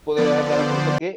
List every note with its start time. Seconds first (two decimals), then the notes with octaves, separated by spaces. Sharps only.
0.17 D3 F3 B3 D5
0.52 C5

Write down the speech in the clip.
puede dar a conocer que